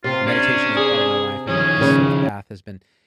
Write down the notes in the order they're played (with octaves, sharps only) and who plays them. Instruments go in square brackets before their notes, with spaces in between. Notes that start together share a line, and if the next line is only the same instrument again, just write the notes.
[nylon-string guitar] C3 [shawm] F4
[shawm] C#4 [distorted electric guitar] D4
[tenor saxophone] G#4
[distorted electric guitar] D#3 F3 [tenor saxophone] C#4 [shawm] G#4
[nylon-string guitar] C#3